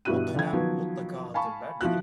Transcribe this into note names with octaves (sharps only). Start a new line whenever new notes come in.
G2 B2 E4 F#4 F#6 D#7
D3 F3 G5 G#6
D#3 F3 F#3 B3
F5 G#5 A5 B5 C#6
F3 E4 F#4 F#6